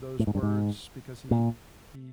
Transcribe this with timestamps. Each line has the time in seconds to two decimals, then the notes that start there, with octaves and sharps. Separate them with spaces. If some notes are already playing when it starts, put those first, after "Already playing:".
0.19 A2
0.27 G#2
0.35 G2
0.43 G#2
1.31 A#2